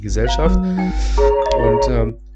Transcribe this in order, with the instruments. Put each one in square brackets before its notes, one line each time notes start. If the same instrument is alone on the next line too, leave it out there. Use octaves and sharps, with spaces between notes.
[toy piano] C5 F5 A#5
[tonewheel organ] F#3 [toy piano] A#4 D#6
[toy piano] D#4 G5
[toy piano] G#4 [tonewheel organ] C#5 A#5
[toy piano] D#5 D#6
E4 G#4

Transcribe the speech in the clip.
Gesellschaft. Und ähm,